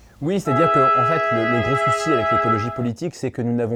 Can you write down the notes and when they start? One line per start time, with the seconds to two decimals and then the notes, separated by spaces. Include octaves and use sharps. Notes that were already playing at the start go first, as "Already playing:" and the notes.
0.47 G#4 E5